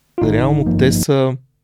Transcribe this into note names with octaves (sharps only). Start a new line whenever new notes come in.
F4
G#1 D#4
G2 F3 A#3